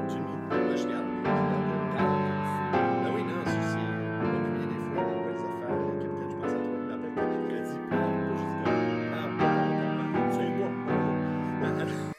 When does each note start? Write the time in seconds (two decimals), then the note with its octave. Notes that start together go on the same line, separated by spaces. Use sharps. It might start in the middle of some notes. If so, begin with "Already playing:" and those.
Already playing: G#2 E3 G3 C4
0.50 F#3 B3 D4 F4 A4
1.24 F#2 D3 G3 A#3
1.98 G2 D3 F#3
2.73 A#2 G3 C4 F4 G#4
3.46 A2 E3 A3
4.20 G2 D3 F3 A#3
4.94 F3 A3 C#4 F#4 A#4
5.68 G2 D3 F3 G#3 C#4
6.43 G#3 B3 D4 F4 A4
7.16 F3 G#3 B3 D#4 G4
7.91 G2 E3 G#3 C4
8.65 A#2 F#3 A#3 D#4
9.39 D#3 G3 A#3 D#4 G4
10.14 A#2 G3 B3
10.88 G2 D#3 F#3 B3
11.61 G#2 D#3 F#3